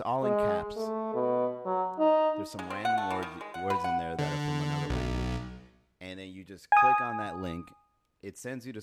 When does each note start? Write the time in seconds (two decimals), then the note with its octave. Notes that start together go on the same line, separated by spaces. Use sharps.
0.23 G#3
0.76 A3
1.14 B2
1.65 F#3
1.99 D#4
2.59 G#3
2.70 C4
2.85 F#5
2.98 A3
3.10 E3
3.23 D#3
3.41 G#3
3.54 F#5
3.70 B4
3.84 F#5
4.19 D3
4.90 B1
6.72 G#5 D#6